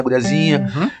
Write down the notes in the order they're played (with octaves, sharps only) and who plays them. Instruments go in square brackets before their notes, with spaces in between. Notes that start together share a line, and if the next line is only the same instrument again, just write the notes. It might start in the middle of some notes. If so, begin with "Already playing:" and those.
[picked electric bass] G3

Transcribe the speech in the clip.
a guriazinha. Uhum.